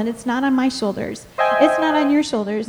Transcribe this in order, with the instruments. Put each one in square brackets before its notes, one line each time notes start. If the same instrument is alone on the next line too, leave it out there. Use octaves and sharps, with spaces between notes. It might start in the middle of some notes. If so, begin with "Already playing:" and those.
[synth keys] C5 D#5 E5 G5 G#5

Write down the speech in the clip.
And it's not on my shoulders. It's not on your shoulders.